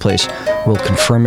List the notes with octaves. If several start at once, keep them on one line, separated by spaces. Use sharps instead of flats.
F#5
F#3 C4
E5
A2 D#5
F#3 C4
D#5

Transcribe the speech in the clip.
place will confirm